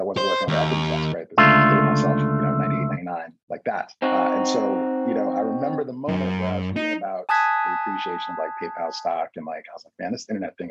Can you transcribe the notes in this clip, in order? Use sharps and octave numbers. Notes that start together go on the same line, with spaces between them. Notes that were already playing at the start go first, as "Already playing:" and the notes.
C5
D#2
C#2 D3 A3 F4
C4 D#4 F#4
F#2
D#4
G#5 A5 D#6 F#6 G#6 B6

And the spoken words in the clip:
I wasn't working on the equities desk, right? This is to date myself, you know, 98, 99, like that. Uh, and so, you know, I remember the moment where I was reading about the appreciation of like PayPal stock and like, I was like, man, this internet thing